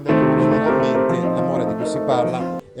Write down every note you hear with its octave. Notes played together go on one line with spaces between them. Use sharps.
D#3 A3 C4
C3
D#3 A3 C4
A3
C4 G4 A#4
A3
C4 G4 A#4
F3
C4 D#4
F3
C4 D#4
A3
D#4 A#4
A3
D#4 A#4
F3
C4 F4